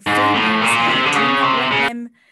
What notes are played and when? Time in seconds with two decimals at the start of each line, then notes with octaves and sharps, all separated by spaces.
0.07 G#2
0.34 A2
0.62 A#2
0.88 C3
1.05 D3
1.15 C#3
1.43 C3
1.71 C#3